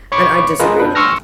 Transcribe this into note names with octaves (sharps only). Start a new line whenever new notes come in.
C#5 B5 C#6 D6
F4 G#4 A#4 B4 D#5
D4 B4
C6 C#6 E6 F6 A#6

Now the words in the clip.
And I disagree with that.